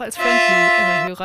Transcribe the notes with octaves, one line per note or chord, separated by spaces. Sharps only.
F4 E5